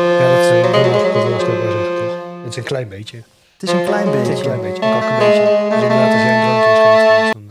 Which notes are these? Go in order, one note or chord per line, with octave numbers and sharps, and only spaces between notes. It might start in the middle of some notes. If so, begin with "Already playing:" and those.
Already playing: F3
F#3
G#3
F#3
G#3
F#3
G#3
F#3
F3
F3
F#3
G#3
F#3
F#3
F#3
A3
A3
G#3
G#3
A3
G#3
A3